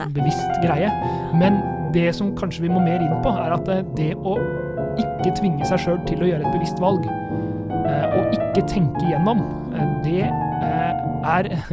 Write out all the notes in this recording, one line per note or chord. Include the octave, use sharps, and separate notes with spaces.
E2 C3 F3 F#5
G5
F#5
F5
E2 C3 F3 F#5
G#5
E2 C3 F3 A5
G5
E2 C3 F3 G#5
G5
E1 E2 B2
E1 E2 B2
E1 E2 B2 F#5
F5
F#5
F5
E1 E2 B2
F5
E5
D2 C#3 F3
D2 C#3 F3
D2 C#3 F3 B4
C5
D2 C#3 F3 E5
F5
D#2 C#3 F#3 F#5
D#2 C#3 F#3 G5
D#2 C#3 F#3
D#2 C#3 F#3 G#5
A#1 G#2 E3 G#5
G5
A#1 G#2 E3
A#1 G#2 E3 F#5
E5
F5
D#5
A#1 G#2 E3 D5
D#5
E5
D2 D3 F3 F5
D2 D3 F3 G#5
G5
G#5
D2 D3 F3
D2 D3 F3 G5
F1 D#2 D#3 F#5
A5
G#5
F#5
F1 D#2 D#3 F5
F#5
F5
F1 D#2 D#3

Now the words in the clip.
bevisst greie. Men det som kanskje vi må mer inn på, er at eh, det å ikke tvinge seg sjøl til å gjøre et bevisst valg, eh, og ikke tenke igjennom, eh, Mm. det eh, er